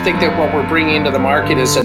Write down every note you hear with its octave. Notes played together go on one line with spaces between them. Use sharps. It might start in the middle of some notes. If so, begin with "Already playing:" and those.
Already playing: F2
G2
G2
G2
D3